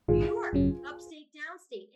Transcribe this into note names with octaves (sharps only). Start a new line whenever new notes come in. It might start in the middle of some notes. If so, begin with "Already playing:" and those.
A#1 G#2 D#3 F4 G#4
G#1 F#2 C#3 F#3 C#4